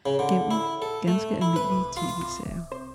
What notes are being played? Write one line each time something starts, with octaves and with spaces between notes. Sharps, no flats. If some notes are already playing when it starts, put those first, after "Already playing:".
C#3
D3
E4
A4
A3
E4
B4
F4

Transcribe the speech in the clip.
gennem ganske almindelige tv-serier.